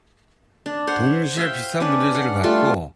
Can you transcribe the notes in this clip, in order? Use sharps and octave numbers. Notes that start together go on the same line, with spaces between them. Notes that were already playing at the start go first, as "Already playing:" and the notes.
D4
C5 C#5 F#5
E5 F5 G5
C#4 D4 B4
F5 F#5
G3 A3 F4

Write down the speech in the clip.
동시에 비슷한 문제지를 받고